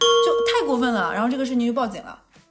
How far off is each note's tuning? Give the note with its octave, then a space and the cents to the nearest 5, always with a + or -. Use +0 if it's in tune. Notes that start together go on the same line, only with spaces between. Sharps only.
A#4 +0 C#6 +0